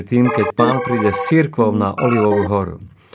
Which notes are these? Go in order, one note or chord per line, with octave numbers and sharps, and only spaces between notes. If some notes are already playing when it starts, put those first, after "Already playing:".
A4 D5 G#5 C6 D#6
A#3 D#4 A#4 A6
B4 G5 C#6
A#3
F5 C#6 E6
D#4 C5 G5 A#5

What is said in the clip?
tým, keď pán príde s církvou na Olivovú horu.